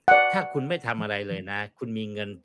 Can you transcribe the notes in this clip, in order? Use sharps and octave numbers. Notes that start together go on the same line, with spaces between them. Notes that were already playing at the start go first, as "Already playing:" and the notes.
D5 F#5